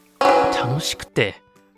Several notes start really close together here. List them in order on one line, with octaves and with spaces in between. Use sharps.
C#4 F#3 E3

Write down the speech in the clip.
楽しくて、